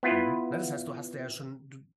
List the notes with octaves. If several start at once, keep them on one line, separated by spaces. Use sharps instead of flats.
B3 E4 F4 B4